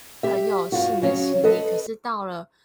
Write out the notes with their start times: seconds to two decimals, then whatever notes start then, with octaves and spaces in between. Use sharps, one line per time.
0.23 G4 E5
0.72 G2 F4 F#4
1.02 C#3 F#3 C#4
1.44 A4 B4 D#5